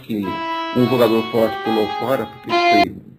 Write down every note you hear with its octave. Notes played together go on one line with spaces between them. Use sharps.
E4
F#4
G4
G#4
F4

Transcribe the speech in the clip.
que um jogador forte pulou fora, porque foi